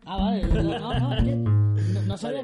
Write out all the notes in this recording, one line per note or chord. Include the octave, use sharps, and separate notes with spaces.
G3
E3
D#3
E3
D#3
B2
A#2
G#2